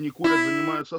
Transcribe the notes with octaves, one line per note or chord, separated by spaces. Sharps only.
E4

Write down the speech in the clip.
не курят, занимаются